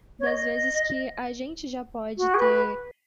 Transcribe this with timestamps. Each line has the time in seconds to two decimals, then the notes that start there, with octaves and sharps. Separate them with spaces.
0.19 C#5
0.26 D#5
2.17 F#4
2.34 G#4
2.38 B4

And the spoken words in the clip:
das vezes que a gente já pode ter